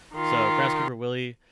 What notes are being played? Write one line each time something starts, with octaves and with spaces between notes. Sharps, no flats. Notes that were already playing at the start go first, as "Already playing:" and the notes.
D#3 F4